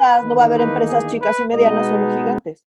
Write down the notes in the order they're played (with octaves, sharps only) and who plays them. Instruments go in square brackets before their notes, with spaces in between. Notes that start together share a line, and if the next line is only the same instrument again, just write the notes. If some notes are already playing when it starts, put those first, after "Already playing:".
Already playing: [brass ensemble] B4
E2 D#3 A#3 D#4
B4
G#4
B4
B2 G#3 B3 D#4 D#5